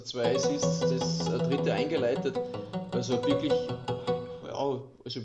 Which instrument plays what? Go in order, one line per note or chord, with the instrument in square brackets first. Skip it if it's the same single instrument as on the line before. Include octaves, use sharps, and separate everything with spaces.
[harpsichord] B3 G#4
C#5
B3 B4
E2 C#5
E2 B4
E2 G#4
E2
G#4
E3
F#4
E2
B3
G#2
F#3
B3
G#2
F#3
F#3
B3
B4
B2 C#5
B3 B4
B2
B2 G#4
B3 F#4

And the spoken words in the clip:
zwei Assists, das äh, dritte eingeleitet. Also wirklich, ja, also ich